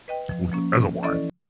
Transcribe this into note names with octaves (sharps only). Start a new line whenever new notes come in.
B4 D#5 G5
F3
F3 A#3 C#4
E3 C#4 E4 A4 D5 D#5